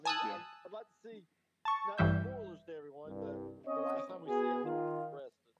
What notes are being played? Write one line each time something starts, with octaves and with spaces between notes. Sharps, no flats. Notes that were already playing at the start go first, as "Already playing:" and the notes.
G#5 A5 D#6 E6 F#6
A5 C#6
A1 G2 E3 G3 E5 G6
C2 G2
C4 C#4 C#5 D#5
B3 F#4 G#4
D#3 F4